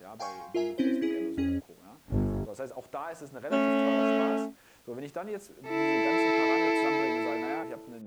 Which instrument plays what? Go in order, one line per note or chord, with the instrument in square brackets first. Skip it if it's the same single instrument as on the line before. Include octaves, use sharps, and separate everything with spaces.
[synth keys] F5 G5 G#5 C6 C#6
F4 A#4 E5 G#5
C4 C#4 E4 C5
C#4 E4 G#4
F2 C#4 G#4
[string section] G1
[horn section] A3 C#4
[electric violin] E4 A4